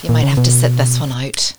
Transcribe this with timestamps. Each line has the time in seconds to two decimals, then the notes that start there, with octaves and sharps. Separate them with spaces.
0.09 A#2
0.23 C#3
0.37 B2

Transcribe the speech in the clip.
You might have to sit this one out.